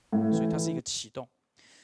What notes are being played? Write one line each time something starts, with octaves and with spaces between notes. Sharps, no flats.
A2
E3
E4